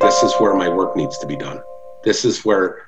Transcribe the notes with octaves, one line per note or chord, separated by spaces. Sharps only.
C5 D5 F5 C6